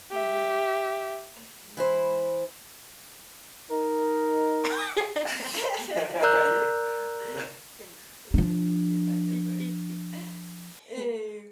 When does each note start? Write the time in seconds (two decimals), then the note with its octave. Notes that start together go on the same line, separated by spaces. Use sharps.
0.11 G4 E5
1.77 E3 E4 C5
3.71 D#4 A#4
6.23 A#4 D5 A#5 E6 F#6 G6
8.34 F3 D4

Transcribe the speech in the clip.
Sí. Y... Y, y, y vaya, Y- sí. y- y- Eh,